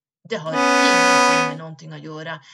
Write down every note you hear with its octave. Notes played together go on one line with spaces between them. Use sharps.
B3 C#4